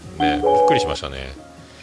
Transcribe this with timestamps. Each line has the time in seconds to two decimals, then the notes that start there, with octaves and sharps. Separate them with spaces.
0.20 D4 F#5 G7
0.43 G#4 B4 C#5 G#5